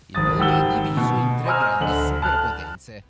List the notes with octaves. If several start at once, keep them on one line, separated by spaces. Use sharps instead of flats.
G#1 D#6 A6
G#1 G4 F#5 E6 G7
B2
C5 D#5 G#5 A#5 E6 F6
D2 D3 F#7
A5 F6 F#6